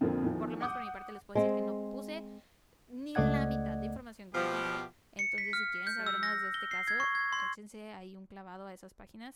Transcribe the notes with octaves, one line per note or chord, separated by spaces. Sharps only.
F2 D3 F3 A#3 C4
E2 D#3 F3
F#5 D6 D#6 G6
G#3 C4
C#2 A3 D5 D#5 F#5 G#6
B2 F3 G4
C#7
B6
F6
G6
E6
A#6
G7
C7
G#6
C#6
G#6
C6